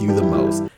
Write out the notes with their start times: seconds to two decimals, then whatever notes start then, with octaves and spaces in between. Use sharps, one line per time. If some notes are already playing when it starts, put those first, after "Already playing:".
Already playing: E3 G3
0.08 G2 G4
0.21 E4
0.34 E3 G3 E4
0.47 G4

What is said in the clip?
you the most,